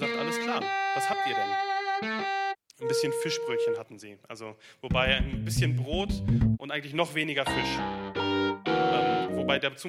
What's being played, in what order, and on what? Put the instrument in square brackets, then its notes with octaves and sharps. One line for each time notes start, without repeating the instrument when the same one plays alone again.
[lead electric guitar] A#3
G4
A3
G4
[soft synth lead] A#4
[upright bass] E3
G3
D#3
A2
B2
G3
G2
A#2
A2
[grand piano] C2 A#6 [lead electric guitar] C#4 A#5
[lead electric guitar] G2 [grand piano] G#5
[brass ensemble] G2 [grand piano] G3 [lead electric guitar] A#4 A#5
[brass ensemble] D2 B4 F#5 [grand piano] E3 A#3 [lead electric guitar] F#4 A#4
[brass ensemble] B1 F#2 [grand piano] D#5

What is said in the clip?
sagt, alles klar, was habt ihr denn? Ein bisschen Fischbrötchen hatten sie. Also, wobei ein bisschen Brot und eigentlich noch weniger Fisch. Ähm, wobei dazu